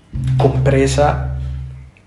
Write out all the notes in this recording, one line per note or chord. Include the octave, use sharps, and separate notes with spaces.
C#2 C3